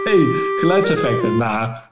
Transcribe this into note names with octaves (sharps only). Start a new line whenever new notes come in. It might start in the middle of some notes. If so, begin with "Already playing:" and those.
Already playing: G4
A#4
G#4
G4
F4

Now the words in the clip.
hey, geluidseffecten. Nou,